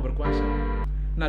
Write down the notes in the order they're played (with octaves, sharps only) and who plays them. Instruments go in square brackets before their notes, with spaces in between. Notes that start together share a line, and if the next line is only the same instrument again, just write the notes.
[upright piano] G2 D3 G3 A#3 D4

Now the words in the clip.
berkuasa. Nah